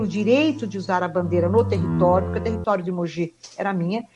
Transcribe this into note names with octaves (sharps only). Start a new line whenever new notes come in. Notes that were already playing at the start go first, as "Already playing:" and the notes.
Already playing: A2
G2
E2
F2